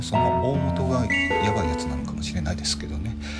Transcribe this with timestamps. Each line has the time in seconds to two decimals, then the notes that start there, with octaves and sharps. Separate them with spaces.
0.14 F2 B2 E5 A#5
0.54 F2
1.10 C#4 B6 C#7 F7
1.30 F4 G#4 A4 B4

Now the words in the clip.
その大元がやばいやつなのかもしれないですけどね、